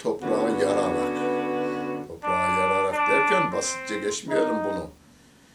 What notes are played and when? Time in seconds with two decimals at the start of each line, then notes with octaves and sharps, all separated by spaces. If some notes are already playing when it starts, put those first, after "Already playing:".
0.22 D3 B3 C#4 F#4 B4
2.24 D4
2.92 D4
3.52 C4
4.29 D#4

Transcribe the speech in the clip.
toprağa yararak, toprağa yararak derken basitçe geçmeyelim bunu.